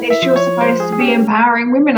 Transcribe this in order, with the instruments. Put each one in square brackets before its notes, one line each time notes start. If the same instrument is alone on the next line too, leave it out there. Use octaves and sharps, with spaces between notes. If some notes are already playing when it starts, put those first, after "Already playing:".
Already playing: [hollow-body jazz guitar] E4
[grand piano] E5
[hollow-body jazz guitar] F3
[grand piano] C#5
[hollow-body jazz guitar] G#3 [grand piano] C5
[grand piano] G#4
G#4
[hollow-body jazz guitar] C#4 [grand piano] G4